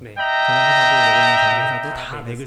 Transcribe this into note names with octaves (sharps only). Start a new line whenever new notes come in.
D#5 E5 G5 A#5